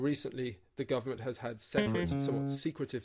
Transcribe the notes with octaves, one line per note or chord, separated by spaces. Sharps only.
G#3
A2
F3
E2
C#3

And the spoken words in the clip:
recently, the government has had separate, somewhat secretive